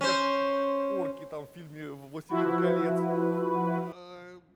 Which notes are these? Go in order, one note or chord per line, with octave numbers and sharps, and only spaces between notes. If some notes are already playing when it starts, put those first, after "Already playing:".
C#4 C5
F3 E4 F#4 B4